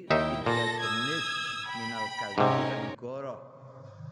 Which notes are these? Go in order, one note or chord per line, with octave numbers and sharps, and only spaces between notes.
D#2 D#4 E4 E5 G5
A#2 A4 A#6
D#6 E6 G#6
G5 B5
G#2 C3 C#4 D#4 A#4